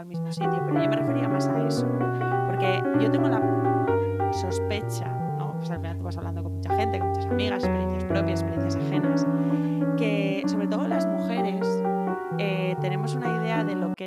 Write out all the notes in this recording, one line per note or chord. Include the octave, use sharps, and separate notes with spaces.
E3
E3 G4
F#4
D3
D4
E4
C#3
C#3
B2 C#4
C#3 C#4
D3 A#3
B2 B3
F#4
F#4
G4
G4
F#4
C#4
B2 D4
E4
A#2 G4
G4
G2 A#4
G4
F#2
A#4
A#2
B2
E3
D3
E3
F#2
F#2
G4
G4
B3
E2 F#3
F#2 E3
G2 C#4
D3
D4
E3 C#4
E3
D4
C#4
F#3 D4
E4
G4
A#4
G4
F#4
E3
D3
E3 F#4
D4
F#3